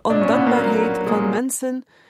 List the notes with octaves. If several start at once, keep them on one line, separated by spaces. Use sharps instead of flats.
A#2 D4
C#4
A#2 B3
A#3
F#3
F#3
A#2 G#3